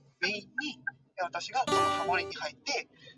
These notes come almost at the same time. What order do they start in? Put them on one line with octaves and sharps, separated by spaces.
D4 G4 D5